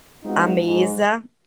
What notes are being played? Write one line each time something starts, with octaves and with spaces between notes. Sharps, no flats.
G#3 B3 C4 D#4 F4 F#4
G#2